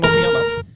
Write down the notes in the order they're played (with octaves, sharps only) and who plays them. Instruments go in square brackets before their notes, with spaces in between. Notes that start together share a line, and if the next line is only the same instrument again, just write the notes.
[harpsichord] A#4